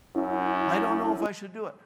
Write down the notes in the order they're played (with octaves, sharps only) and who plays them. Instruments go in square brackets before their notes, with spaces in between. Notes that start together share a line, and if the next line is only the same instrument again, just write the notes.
[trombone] F#2 [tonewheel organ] C#4 E4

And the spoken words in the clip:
I don't know if I should do it.